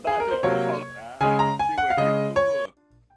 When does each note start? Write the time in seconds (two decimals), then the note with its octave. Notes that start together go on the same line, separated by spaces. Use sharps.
0.07 G#4
0.20 A#4
0.31 C5
0.43 C3 F#3 A#3 C#5
1.21 C#3 G#3 G#5
1.39 A#5
1.59 G#5
1.78 F#5
1.90 F5
1.97 C#3 G#3 D#5
2.36 C#5